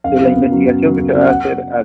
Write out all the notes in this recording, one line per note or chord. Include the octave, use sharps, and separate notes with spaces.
F#2 F5
C#3 F#3 B3
F#2
C#3 F#3 B3
F#2
C#3 F#3 B3
F#2
C#3 F#3 B3
F#5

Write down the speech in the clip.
la investigación que se va a hacer a